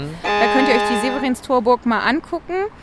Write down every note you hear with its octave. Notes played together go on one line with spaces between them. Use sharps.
G#3 A5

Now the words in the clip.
Mhm. Da könnt ihr euch die Severinstorburg mal angucken.